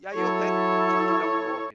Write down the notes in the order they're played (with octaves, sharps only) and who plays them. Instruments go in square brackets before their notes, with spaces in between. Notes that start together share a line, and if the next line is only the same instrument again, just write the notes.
[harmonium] F#3 [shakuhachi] E4 [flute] A4 [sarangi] C#5